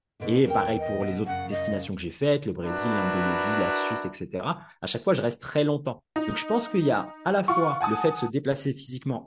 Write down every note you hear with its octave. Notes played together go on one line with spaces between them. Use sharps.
B2 D3 D4
E2 A#4 G5
D#5
B2
F#2 C#3 F#5
D#5
D4 E4 F#4 A#4 B4
D#4
F4 F#5 C#6
F#5 G#5 A5 D#6